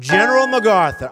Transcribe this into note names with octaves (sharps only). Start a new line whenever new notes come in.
D3 D4 G#5 G#6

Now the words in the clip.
General MacArthur,